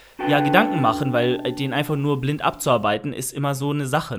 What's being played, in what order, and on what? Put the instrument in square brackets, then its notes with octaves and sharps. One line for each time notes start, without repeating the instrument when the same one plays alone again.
[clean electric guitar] C#4 D4 F#4 A4 B4 G5